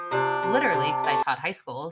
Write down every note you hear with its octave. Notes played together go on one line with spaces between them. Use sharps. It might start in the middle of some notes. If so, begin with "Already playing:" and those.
Already playing: F3
C3 D4
C3
C3
A3